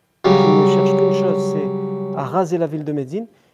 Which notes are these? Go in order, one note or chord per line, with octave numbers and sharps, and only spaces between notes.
C#3 F#3 G3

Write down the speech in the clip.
qui ne cherche qu'une chose, c'est à raser la ville de Médine,